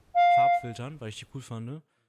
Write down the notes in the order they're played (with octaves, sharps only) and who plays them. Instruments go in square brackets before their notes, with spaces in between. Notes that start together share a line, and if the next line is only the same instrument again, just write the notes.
[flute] F5